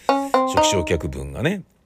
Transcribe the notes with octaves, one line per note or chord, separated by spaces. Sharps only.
C#4
C4
D#4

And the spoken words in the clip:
初期償却分がね、